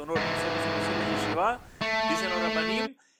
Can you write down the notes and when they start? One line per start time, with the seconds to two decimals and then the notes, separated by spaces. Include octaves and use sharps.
0.16 G#2 E3
1.81 A3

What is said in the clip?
honor, por sobre su posición en la yeshiva. Dicen los rabbanim,